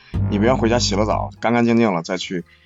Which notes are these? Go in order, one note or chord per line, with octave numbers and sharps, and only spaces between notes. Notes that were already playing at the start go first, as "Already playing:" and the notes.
G#1 G2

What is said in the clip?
你不要回家洗了澡，干干净净了再去，